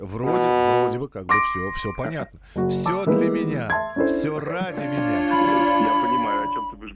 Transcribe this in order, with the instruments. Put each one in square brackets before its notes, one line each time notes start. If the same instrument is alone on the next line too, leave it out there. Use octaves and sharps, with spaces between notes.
[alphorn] B2
[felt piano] C6 D6 A#6 D7
[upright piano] F#1 F#4
A5 D6 E6
E3 G3 G#3 A#3 B3 B4
E5 A5 C6 G#6
C#4 D4 E4 A4 C5
[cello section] D4 F4 C#5
[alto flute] B5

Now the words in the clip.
вроде, вроде бы как бы все, все понятно. Все для меня Все ради меня. Я, понимаю, о чем ты будешь